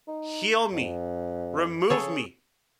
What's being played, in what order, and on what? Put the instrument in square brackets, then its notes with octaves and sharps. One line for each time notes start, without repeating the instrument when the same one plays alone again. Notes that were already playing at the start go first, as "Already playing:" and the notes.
[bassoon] D#4
F2
[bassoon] C#3 [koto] G#4 A4 C#5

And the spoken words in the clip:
heal me, remove me.